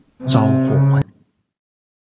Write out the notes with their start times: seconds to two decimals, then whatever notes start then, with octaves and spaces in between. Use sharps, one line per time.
0.22 C3
0.66 C#3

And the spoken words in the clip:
遭祸患。